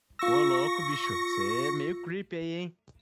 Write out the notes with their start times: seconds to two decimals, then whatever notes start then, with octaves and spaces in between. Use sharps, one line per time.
0.19 F4 C#6 E6 A#6